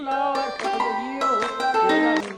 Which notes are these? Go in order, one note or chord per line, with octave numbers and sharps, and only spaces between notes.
G5
D5
G4
B5
E5
C5
G5
A4
D#4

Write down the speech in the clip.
Lord, for the year. Jordan,